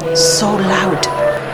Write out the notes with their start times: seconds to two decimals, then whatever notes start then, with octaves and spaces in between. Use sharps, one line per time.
0.03 B4
0.41 F#4
1.00 B5
1.17 D5